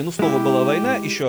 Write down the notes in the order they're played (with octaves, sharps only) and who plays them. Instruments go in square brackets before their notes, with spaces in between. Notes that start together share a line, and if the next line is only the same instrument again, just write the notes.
[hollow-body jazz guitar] G#3 E4 [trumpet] G4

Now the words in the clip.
ну снова была война, еще